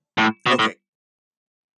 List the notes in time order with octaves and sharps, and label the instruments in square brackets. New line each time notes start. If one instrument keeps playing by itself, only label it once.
[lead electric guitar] A2
B2
A2